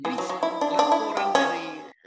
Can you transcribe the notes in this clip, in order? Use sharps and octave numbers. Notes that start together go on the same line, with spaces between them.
E3
F#3
F#3
E4
D4
D4
E4
G4
C#4